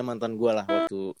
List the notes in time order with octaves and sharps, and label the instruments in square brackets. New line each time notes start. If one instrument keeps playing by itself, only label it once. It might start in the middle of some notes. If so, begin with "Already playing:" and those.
[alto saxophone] E4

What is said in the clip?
mantan gue lah waktu